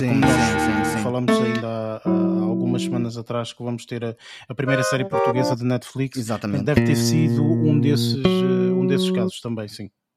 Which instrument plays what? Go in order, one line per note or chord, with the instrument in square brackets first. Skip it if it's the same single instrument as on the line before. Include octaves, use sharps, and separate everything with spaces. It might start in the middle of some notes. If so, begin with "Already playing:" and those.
[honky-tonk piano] D#2
A3
[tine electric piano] F#3 E4
[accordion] C5 D#5 C6 D#6 F#6
G3
G4 A#4 C#5 D6
F3 D4
[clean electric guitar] A#2
F#3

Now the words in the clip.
Sim, Como nós sim, eh, falamos ainda há, há, algumas semanas atrás que vamos ter a, a, primeira série portuguesa de Netflix. Exatamente. Deve ter sido um desses, eh, um desses casos também, sim.